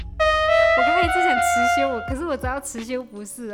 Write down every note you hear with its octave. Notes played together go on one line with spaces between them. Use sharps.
D#5
E5
F5
F#5
F5